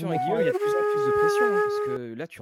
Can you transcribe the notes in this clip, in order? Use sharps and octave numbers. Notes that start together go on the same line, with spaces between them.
F#5
B4
F#4
G#4